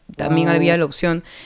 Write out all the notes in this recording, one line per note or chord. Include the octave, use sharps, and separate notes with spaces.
D3